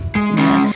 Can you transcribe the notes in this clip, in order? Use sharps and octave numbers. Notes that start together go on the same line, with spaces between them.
G#3
G#3 C#4